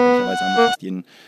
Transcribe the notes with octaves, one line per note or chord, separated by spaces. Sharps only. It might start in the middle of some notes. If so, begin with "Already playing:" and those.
Already playing: B3
F#5
A#3